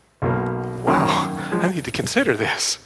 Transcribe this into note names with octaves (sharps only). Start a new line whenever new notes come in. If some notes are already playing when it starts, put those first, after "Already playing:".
B1 B2 A#3
F#2 D#3 A#3 C#4
F3 G#3